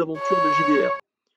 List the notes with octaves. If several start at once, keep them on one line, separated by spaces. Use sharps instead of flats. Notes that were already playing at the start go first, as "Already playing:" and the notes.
C#5